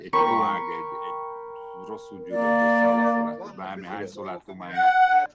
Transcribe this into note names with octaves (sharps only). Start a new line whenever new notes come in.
A#4 G5 B5 C#6
A#3 D5
F#5